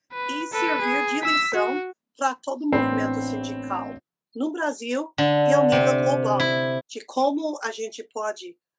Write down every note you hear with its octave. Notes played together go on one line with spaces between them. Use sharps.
B4
A4 B4
G#4
E6 B6
F#4
A1 B3 C4 D4 B5 C7
D3
C3
E4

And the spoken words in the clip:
e servir de lição para todo o movimento sindical no Brasil e ao nível global, de como a gente pode